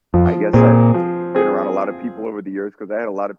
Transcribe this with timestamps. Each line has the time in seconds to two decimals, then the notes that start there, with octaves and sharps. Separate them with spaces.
0.14 F2 F3
0.53 A#2 C4 G#4
0.94 F3
1.35 C4 G#4